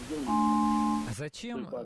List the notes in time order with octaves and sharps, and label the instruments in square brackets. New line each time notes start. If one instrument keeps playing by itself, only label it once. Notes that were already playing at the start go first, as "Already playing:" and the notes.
[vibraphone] A3 D4 G#5 C6